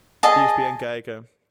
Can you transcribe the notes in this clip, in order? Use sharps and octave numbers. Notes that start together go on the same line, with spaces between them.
G#4 D#5 A5